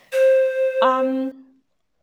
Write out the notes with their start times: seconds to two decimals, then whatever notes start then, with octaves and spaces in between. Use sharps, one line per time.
0.12 C5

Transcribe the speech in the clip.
Ähm,